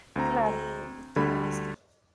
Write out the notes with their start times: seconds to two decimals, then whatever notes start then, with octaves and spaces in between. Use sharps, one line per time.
0.16 D2 C4 A#5
1.16 D2 D3 G3 B5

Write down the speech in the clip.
Claro. de todo esto.